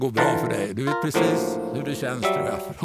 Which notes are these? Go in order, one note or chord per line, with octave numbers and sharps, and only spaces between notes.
D3 E3 F4 F#5 A5 A#5
F4 A#4
D2 A2 F3 F#3 A#3
F#3 G3 E5